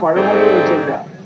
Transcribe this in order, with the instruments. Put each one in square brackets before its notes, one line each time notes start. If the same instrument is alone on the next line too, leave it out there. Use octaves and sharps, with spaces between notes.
[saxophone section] G#2 D3 G3 A3 C4